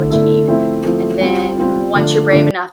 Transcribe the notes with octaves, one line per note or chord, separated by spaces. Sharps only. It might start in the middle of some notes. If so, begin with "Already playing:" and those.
Already playing: D3 A3 E4 A4
D3 A3 E4 A4
F3 A3 C4 E4
F3 A3 C4 E4
G3 C4 F4
G3 C4 F4
D3 F3 A3 D4
D3 F3 A3 D4